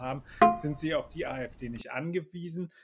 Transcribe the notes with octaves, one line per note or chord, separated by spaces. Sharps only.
F4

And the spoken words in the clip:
haben, sind sie auf die AfD nicht angewiesen.